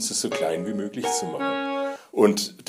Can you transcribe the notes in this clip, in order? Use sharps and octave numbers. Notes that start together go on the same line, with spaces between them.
G#4 C#5
A#4 F#5 G#5
C#4